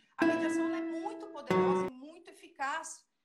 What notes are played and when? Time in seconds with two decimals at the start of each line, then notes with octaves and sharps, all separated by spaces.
0.22 E4
1.50 F#3